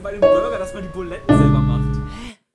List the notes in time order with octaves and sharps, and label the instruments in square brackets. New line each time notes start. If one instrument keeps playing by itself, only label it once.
[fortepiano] C#5
[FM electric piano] A#1 C#3 G#3 [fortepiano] D4